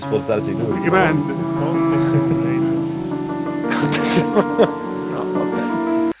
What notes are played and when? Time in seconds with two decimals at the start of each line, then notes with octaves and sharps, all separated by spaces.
0.02 C#3
0.19 C#3
0.36 E3
0.53 C#3
0.71 G3
0.88 C#3
1.05 C#3
1.23 E3
1.39 E3
1.56 C#3
1.74 E3
1.91 C#3
2.09 C#3
2.26 C#3
2.43 G3
2.61 E3
2.77 D4
2.95 F#3
3.11 D4
3.29 D4
3.46 D4
3.64 A#3
3.81 D3
3.98 A#3
4.15 A#3
4.33 A#3
4.49 D4
4.67 D4
4.84 F#3
5.02 F#3
5.19 F#3
5.35 D4
5.52 A#3
5.70 E4
5.87 E4